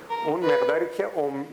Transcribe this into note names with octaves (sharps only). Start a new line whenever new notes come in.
A#4
B4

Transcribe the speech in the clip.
اون مقداری که عم...